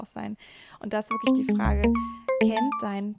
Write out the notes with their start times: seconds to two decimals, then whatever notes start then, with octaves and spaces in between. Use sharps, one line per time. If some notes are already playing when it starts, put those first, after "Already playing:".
1.11 C#6
1.27 C4
1.49 G#3
1.65 C#2
1.84 A#3
1.95 C#6
2.28 C5
2.41 A3
2.57 A5
2.72 D6